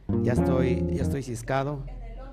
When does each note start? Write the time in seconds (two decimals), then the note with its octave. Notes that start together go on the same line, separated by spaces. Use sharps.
0.09 G2 A#2
0.36 E2 F3 G#3 C#4
1.00 F2 D#3